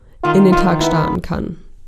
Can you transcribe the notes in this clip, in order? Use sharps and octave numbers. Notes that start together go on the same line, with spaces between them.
D#3 F4
D#3 F4
B3 E4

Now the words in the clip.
in den Tag starten kann.